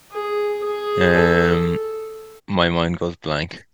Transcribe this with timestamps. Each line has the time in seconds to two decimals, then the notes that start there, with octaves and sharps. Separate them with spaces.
0.12 G#4
0.64 G#4
1.15 A4